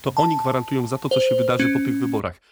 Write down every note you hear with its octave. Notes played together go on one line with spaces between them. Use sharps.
A5
C5
C#4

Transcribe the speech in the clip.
to oni gwarantują za to, co się wydarzy po tych wyborach.